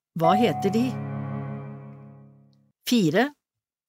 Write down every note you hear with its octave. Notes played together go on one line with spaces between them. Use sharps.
G#2 C#3 F#5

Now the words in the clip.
Hva heter de? 4.